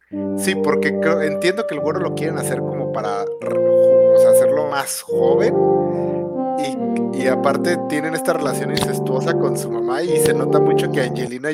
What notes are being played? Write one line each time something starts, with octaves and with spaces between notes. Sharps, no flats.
G2 G3 D4
A#4
D5
G2 D3 F3
C5
A#4
A#2 F3 C5
G2 D3 F3 A#4
G4
D4
C4
A#2 G3 A#3
C4
C4
D2 D3 G3
F4
F4
D2 D3 F3 A#4
G4